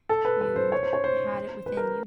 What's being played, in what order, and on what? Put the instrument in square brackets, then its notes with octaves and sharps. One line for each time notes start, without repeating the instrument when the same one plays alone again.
[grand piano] A4
B4
B4
C5
C#5
C5
C#5
C5
B4
A#4